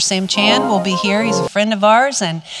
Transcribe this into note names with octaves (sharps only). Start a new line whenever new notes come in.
C#3 F3 G#3 C4 D#4 C5
D#5
F5
D#5
C5
A#4
C#3 F3 A#3 F4 C#5
A#4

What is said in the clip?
Sam Chan will be here. He's a friend of ours, and